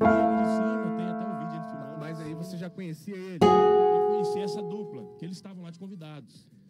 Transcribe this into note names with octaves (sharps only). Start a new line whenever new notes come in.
A3 E4 F5
F#4 G#4